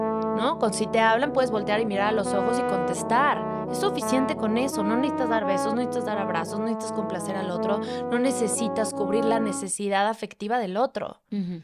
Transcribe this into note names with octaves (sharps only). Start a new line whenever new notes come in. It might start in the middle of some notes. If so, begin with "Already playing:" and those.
Already playing: F#2 E3 A3
D#2 D#3 F#3 A3
D#2 C#3 E3 B3
E2 B2 F#3 B3
B3
E2 D#3 F#3
A3
D#2 D#3 F#3 A3
B3
E2 B2 F#3 A3
A3
F#2 E3 D#4
G#2 E3 C#4
B3
G#2 D#3 F#3 A3
A3
G#2 E3
G#3
F#2 E3 A3
B3
G#2 F#3
C#4
G#2 E3 C#4